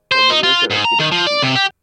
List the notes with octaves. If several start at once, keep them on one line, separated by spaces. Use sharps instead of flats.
C5
D#4
F4
G#2
A#5
D#3
F3
D5
C3
G4